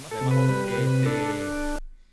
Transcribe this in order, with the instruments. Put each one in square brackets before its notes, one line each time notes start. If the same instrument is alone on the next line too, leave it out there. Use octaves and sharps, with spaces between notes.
[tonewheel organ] A4
C3
B4
G3 B4
B4
C3
B4
D4 A4